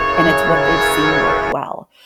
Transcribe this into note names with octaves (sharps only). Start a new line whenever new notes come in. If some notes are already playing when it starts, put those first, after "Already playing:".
Already playing: F#2 C#3 E3 C#5
C#5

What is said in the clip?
and it's mm-hmm. what they've seen work well.